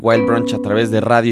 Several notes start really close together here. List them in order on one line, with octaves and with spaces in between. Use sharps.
B4 C#4 B3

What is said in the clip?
Wild Brunch a través de Radio